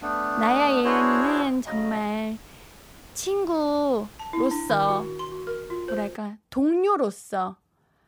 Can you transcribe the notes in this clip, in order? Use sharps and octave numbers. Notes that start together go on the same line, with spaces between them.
A3 B3 D4
D4 E4 F#4 G#4 C5 C#5
C#3 F#3 D#5
A5
E4
D4
D#3
F#4
F#4
C6
F#4
A#4
F4
C5